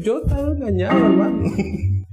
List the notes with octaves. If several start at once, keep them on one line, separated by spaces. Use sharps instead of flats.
F3 G3 C#4 E4 G4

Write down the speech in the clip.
Yo estaba engañado, hermano.